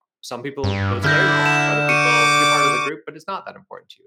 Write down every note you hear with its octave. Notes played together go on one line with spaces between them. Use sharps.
G2
D3 E4 F6 G6 A#6
E7
C#6 D6 C#7 D#7